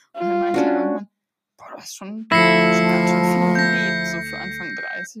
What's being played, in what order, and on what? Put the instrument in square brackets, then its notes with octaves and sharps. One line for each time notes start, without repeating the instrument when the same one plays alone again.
[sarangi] F4
[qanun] C#4 D4 F#4
[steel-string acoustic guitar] D2 G#2 A3 [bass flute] F3 [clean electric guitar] E4 [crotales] A#6 C7 C#7
[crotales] G6 A#6